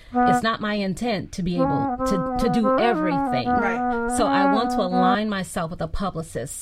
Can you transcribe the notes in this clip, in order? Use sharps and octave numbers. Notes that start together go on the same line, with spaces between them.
B3
C4
C#4
B3
C4
B3
C4
B3
C4
F#4
D#4
C#4
B3
B3
A#3
B3
A#3
B3
D4
C#4
B3
B3